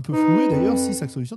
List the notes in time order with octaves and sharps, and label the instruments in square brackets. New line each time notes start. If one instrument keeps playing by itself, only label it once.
[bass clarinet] D#4 [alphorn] B4
[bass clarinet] F2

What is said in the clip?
peu floué d'ailleurs si sa solution